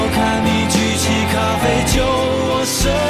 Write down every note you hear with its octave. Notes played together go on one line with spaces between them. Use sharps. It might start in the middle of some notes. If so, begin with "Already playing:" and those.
Already playing: F#2 D#3 A3 C4
F#5 A5
F#2 D#3 A3 C4
F#2 D#3 A3 C4
G#5
F#2 D#3 A3 C4 D#5 F#5